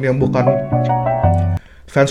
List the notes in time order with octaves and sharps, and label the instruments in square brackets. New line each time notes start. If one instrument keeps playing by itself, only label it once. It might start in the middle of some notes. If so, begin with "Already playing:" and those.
[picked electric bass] C#3 G3 B3 D4
[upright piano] F#5
C#5 E5
[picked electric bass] B2 A#3 D4 [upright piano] D5 F#5
[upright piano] F#5 A#5
E5 G5
[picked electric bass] F#2 E3 B3 [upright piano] D5 F#5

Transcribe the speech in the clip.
yang bukan fans